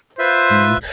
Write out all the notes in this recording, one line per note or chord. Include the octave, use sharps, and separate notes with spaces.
F4 B4 C5 E5